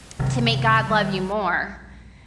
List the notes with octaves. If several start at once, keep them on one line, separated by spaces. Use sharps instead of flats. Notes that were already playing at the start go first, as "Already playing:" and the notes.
F#1 C3 D#3 F#3
D#3 G3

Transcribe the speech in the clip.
to make God love you more